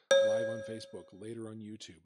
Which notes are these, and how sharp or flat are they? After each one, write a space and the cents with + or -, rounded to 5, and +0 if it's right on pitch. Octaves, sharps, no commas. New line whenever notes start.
C#5 -25